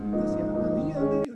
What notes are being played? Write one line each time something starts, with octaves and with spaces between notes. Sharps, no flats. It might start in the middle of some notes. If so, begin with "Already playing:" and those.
Already playing: G#2
F3 A#3 D#4
G#2
F3 A#3 D#4
D#3
G#3 C#4